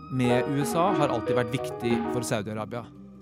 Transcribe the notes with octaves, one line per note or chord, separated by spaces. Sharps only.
G#4
F#4 A#4 D#5
A#3 G#4
F#4
E4
D#4 F#4
E4
B4
F#4 D#5
G#4
F#4
A#3 G#4
D#4 F#4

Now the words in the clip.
med USA har alltid vært viktig for Saudi-Arabia.